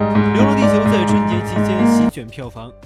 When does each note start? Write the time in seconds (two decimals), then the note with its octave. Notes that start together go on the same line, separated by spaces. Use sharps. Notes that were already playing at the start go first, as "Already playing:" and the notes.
Already playing: G#2 G3 D#5
0.15 G#2
0.39 G#2
0.62 G#2 D5
0.86 G#2
1.09 G#2
1.32 G#2
1.56 G#2
1.79 A#3